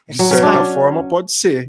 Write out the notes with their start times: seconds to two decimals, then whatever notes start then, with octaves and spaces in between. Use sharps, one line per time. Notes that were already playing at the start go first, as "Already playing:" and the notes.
0.19 F#3
0.31 C#4
0.43 D4
0.54 C#4